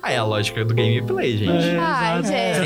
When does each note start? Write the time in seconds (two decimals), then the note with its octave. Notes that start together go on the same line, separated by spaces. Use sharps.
0.09 A3 C4 F4
0.77 B2 G#3 B3
1.46 C#3 E3 A3 D4 F4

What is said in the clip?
Ah, é a lógica do gameplay, gente. É, Ai, gente.